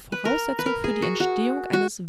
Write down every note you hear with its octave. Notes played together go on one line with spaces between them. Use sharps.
B4
A#4
B4
A#4
G#4
F#4
F#4
F#4